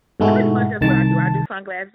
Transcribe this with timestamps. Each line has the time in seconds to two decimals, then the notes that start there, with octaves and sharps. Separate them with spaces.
0.20 G#2 B2 G#3 A3 E4 F#4
0.81 C2 D#3 A5